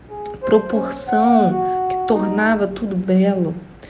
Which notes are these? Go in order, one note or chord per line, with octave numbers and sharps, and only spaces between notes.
G#4
C5
C#4
F#5
F#4
D#4